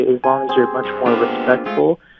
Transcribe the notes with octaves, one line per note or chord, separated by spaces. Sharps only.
G#5
C4 G#4
G2
A#3 B3 D4 F4 G4
G#3 A3 F4